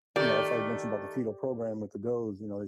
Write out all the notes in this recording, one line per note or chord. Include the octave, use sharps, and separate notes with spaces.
D#3 A3 G4 D5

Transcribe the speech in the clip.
you know, as I mentioned about the fetal program with the does, you know, they